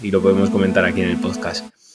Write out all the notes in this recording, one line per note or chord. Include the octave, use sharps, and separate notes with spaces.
A3 B3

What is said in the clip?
y lo podemos comentar aquí en el podcast.